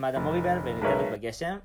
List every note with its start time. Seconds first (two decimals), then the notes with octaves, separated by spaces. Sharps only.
0.17 F1
0.82 B1 G#3 A#4 B4 C#5 E5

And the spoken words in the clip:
מאדה מוריבל ונרטבת בגשם